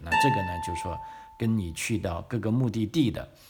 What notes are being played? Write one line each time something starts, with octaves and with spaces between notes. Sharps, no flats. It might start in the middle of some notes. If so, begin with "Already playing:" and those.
A5 A#5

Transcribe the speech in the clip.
那这个呢，就是说跟你去到各个目的地的